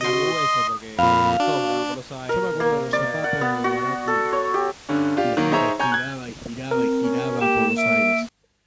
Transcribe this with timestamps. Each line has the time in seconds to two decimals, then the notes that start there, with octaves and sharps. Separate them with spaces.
0.01 F#4 D#5 C6
0.36 D#6
0.99 F2 A#2 F5 B5
1.40 D4 F#4
2.29 A#4
2.60 A#3
2.93 D5
3.24 F#5
3.41 B3
3.64 F#4
4.08 A4
4.33 C#5
4.54 G4
4.89 G2 D3 C#4
5.16 D4 F4 G4
5.37 D#3 F#3 A#3
5.52 D#4 G#4 C5 C#5 E5 A#5
5.80 C#5 G#5 A#5 G6
5.92 F#6 G#6
6.71 C4 A#4
7.04 C#4
7.41 A#3 G4 E7
7.78 E5 D7